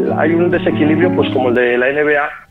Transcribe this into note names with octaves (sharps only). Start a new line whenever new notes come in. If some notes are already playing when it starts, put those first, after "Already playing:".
Already playing: F#3 A3
A2
F#3
F#3
F#3
A2
F#3
C#4
G#2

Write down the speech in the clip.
hay un desequilibrio, pues como el de la NBA